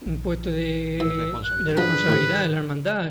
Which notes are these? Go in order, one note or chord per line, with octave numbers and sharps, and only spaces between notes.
A#1
E3 E6
F#6
F3 F#3 D4 G#4 B4 A5
A1 A2 C3 D#3